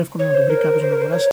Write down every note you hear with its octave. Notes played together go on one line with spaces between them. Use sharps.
C#5
C5
A#4
C5
A#4
C5
C#5